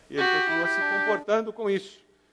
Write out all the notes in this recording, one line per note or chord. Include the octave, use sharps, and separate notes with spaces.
F#4 G4
E4
G4
D4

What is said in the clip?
E ele continua se comportando com isso.